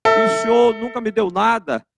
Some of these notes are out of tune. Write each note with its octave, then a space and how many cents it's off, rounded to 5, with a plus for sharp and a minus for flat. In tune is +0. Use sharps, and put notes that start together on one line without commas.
A4 +30 E5 +0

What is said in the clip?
E o senhor nunca me deu nada.